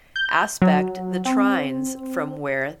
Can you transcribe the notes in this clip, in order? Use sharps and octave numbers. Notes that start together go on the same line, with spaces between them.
G6
F#3
C4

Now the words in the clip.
aspect the trines from where